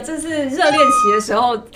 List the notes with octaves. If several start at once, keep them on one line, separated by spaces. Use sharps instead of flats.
G5
G#5
D#6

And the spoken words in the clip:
这是热恋期的时候，